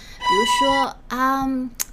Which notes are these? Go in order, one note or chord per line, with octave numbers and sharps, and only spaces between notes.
B5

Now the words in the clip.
比如说啊，